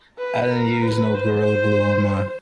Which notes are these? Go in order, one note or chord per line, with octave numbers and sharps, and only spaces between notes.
B4
A#4
B4
C5
C5